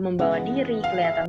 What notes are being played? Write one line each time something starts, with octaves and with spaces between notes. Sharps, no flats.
C#3 E3 G#3 B3 F#5
F5
E5